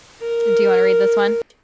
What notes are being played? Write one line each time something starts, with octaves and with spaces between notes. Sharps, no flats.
A#4